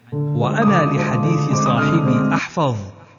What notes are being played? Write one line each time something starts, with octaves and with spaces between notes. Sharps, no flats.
D3
F3 G#3
D#6
D3 D6
F3 G#3
D3
G#3 C4 D6
D#6
D3 F6
G#3 C4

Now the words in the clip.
وأنا لحديث صاحبي أحفظ.